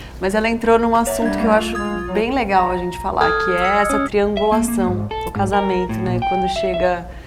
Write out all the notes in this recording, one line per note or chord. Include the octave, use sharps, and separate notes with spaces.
B3 C#5 E5
G3 D4 G#6
A3
F4
G#3 D#6 G#6
F#3
A#5
A4 D#6 F6 G#6
E6 C#7
C#4 D#6
E5
A#3
A#3
G#2
A4
G#2
A#4
A2
A#2
G5
E5
E5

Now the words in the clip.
Mas ela entrou num assunto que eu acho bem legal a gente falar, que é essa triangulação, o casamento, né? Quando chega